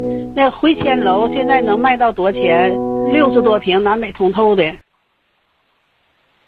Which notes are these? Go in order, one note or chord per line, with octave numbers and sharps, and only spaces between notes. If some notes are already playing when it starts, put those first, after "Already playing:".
Already playing: B1 B2 B3
E2 E3 B3 G#4
B2 B3 F#4 B4